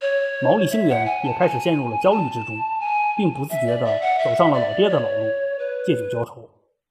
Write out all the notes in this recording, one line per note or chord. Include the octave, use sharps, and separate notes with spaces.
C#5
E5
F#5
G#5
A5
G#5
G#5
A5
G#5
E5
D5
E5
F#5
E5
D5
C#5
B4